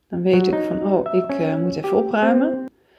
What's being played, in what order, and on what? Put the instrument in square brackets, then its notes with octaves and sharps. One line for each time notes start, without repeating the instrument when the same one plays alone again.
[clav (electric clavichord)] F#3
D#4
E5
C#4
G4
C4